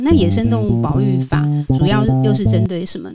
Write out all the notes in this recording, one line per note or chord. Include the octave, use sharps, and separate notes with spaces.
F#2
G2
A2
A#2
D3
C3
D3
C3
D3
C3
C3
A2